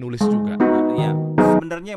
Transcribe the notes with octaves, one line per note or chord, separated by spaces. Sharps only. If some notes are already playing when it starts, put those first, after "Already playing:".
G#3
B3 D#4 F#4
D#3
F#3 B3 D#4 G#4